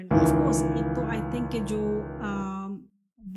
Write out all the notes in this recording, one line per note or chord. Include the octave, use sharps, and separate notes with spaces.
C#2 D#3 E3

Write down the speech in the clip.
کورس ایک تو